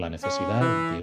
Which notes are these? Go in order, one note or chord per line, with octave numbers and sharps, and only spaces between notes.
C#4
E3